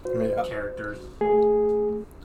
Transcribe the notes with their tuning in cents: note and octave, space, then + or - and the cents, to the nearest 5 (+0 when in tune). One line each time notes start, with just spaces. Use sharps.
F#4 -25 C5 -30
A3 +0 G#4 +0